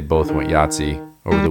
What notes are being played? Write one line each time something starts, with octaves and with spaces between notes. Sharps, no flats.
D#3
D3
D#3
G3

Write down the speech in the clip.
both went Yahtzee over the